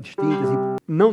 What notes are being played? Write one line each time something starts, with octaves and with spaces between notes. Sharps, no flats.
G3
C3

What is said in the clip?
distintas e não